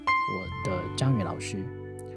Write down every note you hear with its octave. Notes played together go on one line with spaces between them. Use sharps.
C6 C7